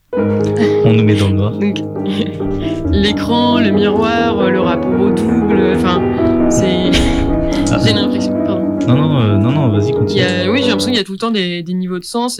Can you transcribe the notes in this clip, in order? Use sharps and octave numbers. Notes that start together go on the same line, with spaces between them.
B4
G#2 A#4
D#3 G#4
D#3 G#4
D#3
D#3
D#3
G#2
D#3
G2 G4
D#3
G2 G4
D#3 E4
D#3 C#4
G2 D#4
D#3 D#4
G2 E4
E2 G#4
E2
E2 A#4
E2 B4
E2 C#5
C#5
B2
A#4
E2
E2
G#4
E2 A#4
E2
B2 G4
B2 E4
E2 D#4
E2
E2 C#4
E2
E3 D#4
G2 C#4
G2 D#4
G2 B3
G2 D#4
E4
E3 D#4
G2 D#4
C#4
E3
B3
D#3 C#4
G2 E4
G2 E4
D#3 G#4
G2 A#4
G2 B4
G2 C#5
B4
C#5
G2 B4